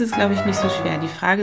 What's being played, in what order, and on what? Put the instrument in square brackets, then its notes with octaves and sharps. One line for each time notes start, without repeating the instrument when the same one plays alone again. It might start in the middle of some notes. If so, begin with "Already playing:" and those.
[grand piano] G2 G#5
G2
E5
G#1
D#5
G#1 C#5
E3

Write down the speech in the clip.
ist, glaube ich, nicht so schwer. Die Frage